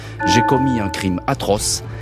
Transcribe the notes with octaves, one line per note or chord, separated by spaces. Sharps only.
D#4 E4 C#5 A5 F#6 A6